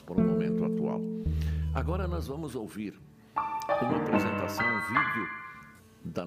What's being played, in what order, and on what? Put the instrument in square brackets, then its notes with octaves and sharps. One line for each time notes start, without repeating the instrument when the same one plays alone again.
[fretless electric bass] F3 A3
D#2
[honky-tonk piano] A5 D6
D5 D#5 G5 G#5 D#6
F2 D3 D#3 A#3 D#4
G2 D#4 B4 C6 C#7 E7
A#5 C#6 D#6 F6 G6 B6
C6 D6 F#6 G#6 A6 C7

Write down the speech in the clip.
para o momento atual. Agora nós vamos ouvir uma apresentação, um vídeo da